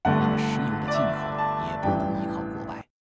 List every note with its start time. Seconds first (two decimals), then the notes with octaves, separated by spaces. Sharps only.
0.05 G1 G2 D3 A3 F#5
0.87 D5
0.94 E5
1.38 A5
1.82 A1 G2 E3 G5